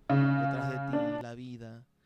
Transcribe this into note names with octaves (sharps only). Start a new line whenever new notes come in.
C#3
D4